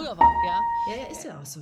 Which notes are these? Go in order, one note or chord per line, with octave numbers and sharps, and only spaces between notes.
A#5